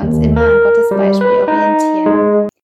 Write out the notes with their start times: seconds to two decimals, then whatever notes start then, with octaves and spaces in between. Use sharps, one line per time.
0.03 D#2
0.36 A#4
0.91 G3
1.21 B4
1.48 D#4
2.06 G#3